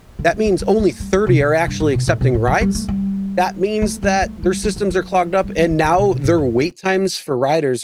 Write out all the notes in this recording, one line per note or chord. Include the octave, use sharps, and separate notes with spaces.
D3
G3
E3
G3
A3
G3
E3
C3
B2
G2
A2
B2
A2
B2
A2
F#3
G3
A3
G3
A3
G3
A3
G3
F#3
E3
F#3
G3
F#3
E3
D3
B2
B2
A2
F#2